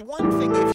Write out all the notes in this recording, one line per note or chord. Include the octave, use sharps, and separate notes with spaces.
A2 E3 G3 B3 G4
A4